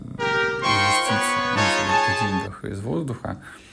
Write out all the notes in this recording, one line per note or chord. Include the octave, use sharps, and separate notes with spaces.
G4 A#4
D#4 F4 C5 G5 C6 C#6
B3 B4 C#5
D#4 F4 G#4 C#5 A5
G#4 C#5 G#5 A5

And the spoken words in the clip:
инвестиций. Ну, если говорить о деньгах из воздуха,